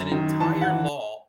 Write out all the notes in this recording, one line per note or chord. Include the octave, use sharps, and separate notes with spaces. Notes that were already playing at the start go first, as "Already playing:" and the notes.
Already playing: F#2
D#3
E3 A5
F#5
E3